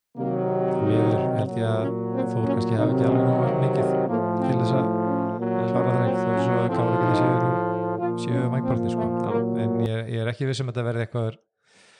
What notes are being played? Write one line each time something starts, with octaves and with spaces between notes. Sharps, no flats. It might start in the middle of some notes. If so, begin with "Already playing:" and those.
C3 D#3 F#3 A#3
D#4
A#2 F#3
C#4
C4
C#4
C3 D#3 F#3 D#4
C#4
A#3
A3
A2 F3 A#3
C4
C#4
C#4
A#2 F#3
C#4
C4
C#4
A2 F3 C4
D#4
A#2 F3 F4
C#4
C4
A3
A#2 F#3 A#3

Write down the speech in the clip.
því miður held ég að Þór kannski hafi ekki alveg nú mikið til þess að klára það ekki þó svo að káraginni séu nú séu vangbrotni sko Já, en ég, ég er ekki viss um að þetta verði eitthvað